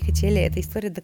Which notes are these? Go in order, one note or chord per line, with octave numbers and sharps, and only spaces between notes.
D#2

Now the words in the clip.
хотели этой истории,